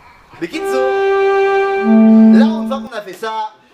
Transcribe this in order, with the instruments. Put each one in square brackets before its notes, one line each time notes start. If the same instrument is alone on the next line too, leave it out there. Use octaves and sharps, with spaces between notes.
[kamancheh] G4
[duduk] A3